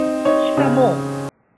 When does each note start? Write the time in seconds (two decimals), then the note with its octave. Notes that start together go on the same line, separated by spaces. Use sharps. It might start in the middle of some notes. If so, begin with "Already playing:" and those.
Already playing: C4 D#4
0.25 D#4 C#5
0.57 C#3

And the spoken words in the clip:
しかも、